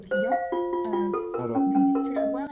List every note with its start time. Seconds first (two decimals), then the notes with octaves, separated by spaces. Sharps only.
0.11 C5
0.32 F5
0.52 F4
0.73 F4
0.93 F4
1.14 A4
1.34 A#4
1.55 C#4
1.75 C#4
1.95 A#4
2.16 D#5